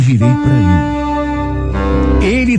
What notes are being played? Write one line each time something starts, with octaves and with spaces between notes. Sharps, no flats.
D4
G2